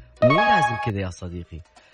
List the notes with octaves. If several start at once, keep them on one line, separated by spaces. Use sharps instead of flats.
D#5
C#6
G#5